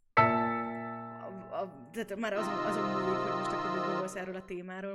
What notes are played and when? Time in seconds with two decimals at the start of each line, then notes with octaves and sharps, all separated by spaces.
0.17 A#2 E5 A5 E6 B6 C#7
2.35 C3 D#3 F4 D#5 E6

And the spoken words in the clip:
a, a, tehát már azon, azon múlik, hogy most akkor mit gondolsz erről a témáról,